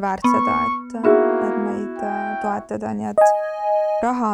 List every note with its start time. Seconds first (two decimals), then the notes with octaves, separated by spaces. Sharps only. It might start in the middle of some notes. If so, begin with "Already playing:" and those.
0.24 B3 C#6
1.04 A#3 D#4 E4 F#4 G#4
1.98 G5
3.18 D#5 G#5